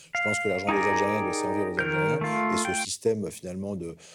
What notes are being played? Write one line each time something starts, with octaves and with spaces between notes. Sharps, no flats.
F5
D#4 G4 G#4 A#4 D5
D#3 A#4 G6
A3 F4
G5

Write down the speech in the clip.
Je pense que l'argent des Algériens doit servir aux Algériens. Et ce système, finalement, de,